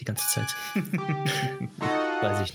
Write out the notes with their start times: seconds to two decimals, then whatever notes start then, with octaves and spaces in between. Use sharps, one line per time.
0.17 G#5 D6 F#6
0.98 G4
1.81 D#4 F4 F#4 A4 D#5 F#5